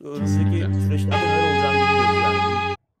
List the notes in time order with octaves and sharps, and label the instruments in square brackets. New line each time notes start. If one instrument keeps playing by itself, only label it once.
[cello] G2
G2
[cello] F#2 [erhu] G#4